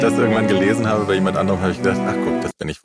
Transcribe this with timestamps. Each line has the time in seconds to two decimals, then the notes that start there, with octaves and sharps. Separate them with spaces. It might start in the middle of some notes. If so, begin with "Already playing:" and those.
Already playing: A#2 G3 C#4
0.84 G2 D3 F#3
1.75 B2 G3 B3 E4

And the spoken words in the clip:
das irgendwann gelesen habe bei jemand anderem, habe ich gedacht, ach guck, das bin ich